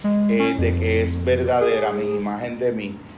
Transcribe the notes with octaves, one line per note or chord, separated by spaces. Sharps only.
G#3
C#4
F2
G#4